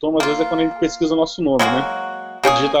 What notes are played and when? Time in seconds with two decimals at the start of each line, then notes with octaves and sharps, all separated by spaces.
0.20 A#3 F4
1.59 F#3 G#3 A#3 F#4
2.43 A#3 C#4 G4 G#4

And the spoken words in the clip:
toma, às vezes, é quando a gente pesquisa o nosso nome, né? Você digita